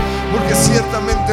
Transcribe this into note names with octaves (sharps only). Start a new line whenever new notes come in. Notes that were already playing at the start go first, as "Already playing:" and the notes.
C#3 F3 A3 C#4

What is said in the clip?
Porque ciertamente